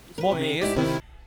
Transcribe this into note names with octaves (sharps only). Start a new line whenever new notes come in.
A#4 B4
C3
G#2 E4 G4 D5
C3 D#3 C4 E4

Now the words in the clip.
momentos